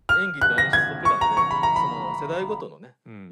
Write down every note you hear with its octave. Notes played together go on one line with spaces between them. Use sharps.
F6
F#6
A#6
G#6
C#6
A#5
C#6
B5
A#5
B5